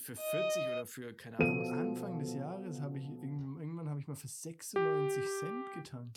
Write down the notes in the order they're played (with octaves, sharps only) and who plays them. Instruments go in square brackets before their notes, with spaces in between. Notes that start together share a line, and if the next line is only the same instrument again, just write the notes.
[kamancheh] D#5
[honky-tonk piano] B2 F3 A4 D#7
[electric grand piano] G4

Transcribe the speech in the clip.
für 40 oder für, keine Ahnung Am was. Anfang des Jahres habe ich irgend- irgendwann habe ich mal für 96 Cent getankt.